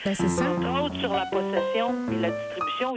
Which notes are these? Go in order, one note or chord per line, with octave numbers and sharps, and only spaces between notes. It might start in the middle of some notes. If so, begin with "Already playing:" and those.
F2
F3
F2
F#2
F#5
G3
C5
B3
A2
D5
D#6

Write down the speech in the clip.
Ben, c'est ça. Entre autres sur la possession et la distribution.